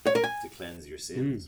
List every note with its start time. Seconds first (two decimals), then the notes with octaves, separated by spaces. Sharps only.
0.07 C#5
0.15 A#4
0.24 G#5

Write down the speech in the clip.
to cleanse your sins.